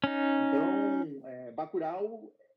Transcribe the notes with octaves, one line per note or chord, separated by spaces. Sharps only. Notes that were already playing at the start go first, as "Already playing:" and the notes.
C#4 D#4